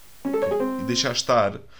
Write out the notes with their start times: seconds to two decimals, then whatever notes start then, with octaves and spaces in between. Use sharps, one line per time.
0.25 C#4
0.33 A4
0.42 C#5
0.51 G#4
0.60 C4